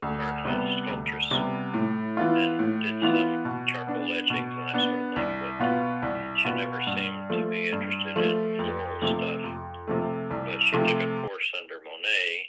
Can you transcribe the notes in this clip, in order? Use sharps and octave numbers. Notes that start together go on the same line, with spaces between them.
D2
C3 G3 B3
D2
C3 G3 B3
A2
E3 B3 F4
A2
E3 B3 F4
B2
B3 D4
B2
B3 D4
C2
B2 B3 F4
C2
B2 B3 F4
G2
F3 A3
G2
F3 A3
F2
C3 F3 A3
F2
C3 F3 A3
C2
C3 F3 A3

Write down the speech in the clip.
art a sculptress and did some charcoal etchings and that sort of thing, but she never seemed to be interested in floral stuff. But she took a course under Monet,